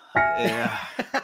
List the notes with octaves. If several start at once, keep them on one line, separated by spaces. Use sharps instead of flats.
E5 G#5 F6 A#6 C#7